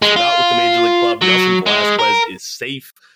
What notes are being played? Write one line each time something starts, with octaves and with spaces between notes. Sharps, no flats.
G#3
F4
F#3
G#3
A#4